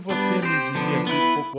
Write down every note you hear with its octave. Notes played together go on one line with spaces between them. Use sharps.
G3 B3 D4
C4 G4 C5
D3 F3 B3 D4
B3 E4 B4